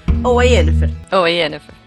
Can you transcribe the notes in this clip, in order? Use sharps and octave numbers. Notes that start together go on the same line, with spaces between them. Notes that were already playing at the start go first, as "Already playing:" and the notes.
D#2